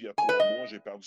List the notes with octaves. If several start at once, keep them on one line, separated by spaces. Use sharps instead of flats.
G#5
B4
D#5